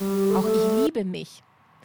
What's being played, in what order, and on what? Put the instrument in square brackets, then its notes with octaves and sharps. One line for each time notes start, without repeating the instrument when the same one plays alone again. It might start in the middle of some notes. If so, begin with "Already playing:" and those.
Already playing: [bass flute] G3
[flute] G4
A4
[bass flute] A3 [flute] A4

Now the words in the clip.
Auch ich liebe mich.